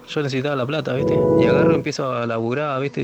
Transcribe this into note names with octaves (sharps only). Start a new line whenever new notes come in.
B1 F#2 A2 C#3 E3 B4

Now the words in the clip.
Yo necesitaba la plata, ¿viste? Y agarro, empiezo a laburar, ¿viste?